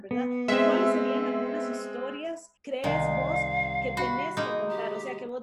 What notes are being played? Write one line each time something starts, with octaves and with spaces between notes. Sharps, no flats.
B3
G#3 C4 E5
C2 D#3 F5
F#4 B5
G#3 A#3 D#4
G4